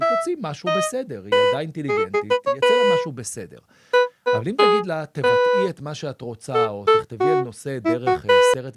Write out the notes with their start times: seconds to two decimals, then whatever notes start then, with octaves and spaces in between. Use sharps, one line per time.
0.02 E5
0.67 D#5
1.32 B4
1.89 G#4
1.97 A4
2.14 G#4
2.31 B4
2.47 C#5
2.63 B4
3.94 B4
4.27 B4
4.59 G#4
5.24 B4
6.55 A4
6.88 A4
7.20 F#4
7.86 E4
8.07 F#4
8.29 B4